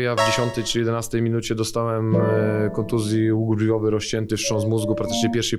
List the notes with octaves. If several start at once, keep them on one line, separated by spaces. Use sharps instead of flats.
C#5 E5 A#5
F3 G3 A3 B4 D5
C#5
D5
A#3 F5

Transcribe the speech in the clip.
Ja w 10 czy 11 minucie dostałem e, kontuzji ugrujowy rozcięty wstrząs mózgu, praktycznie pierwszej